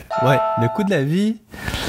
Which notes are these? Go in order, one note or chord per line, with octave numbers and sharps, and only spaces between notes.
E5 F#5 A5 E6 F6